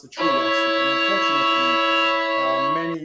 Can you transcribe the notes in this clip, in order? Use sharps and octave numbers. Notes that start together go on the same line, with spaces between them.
E4 C#5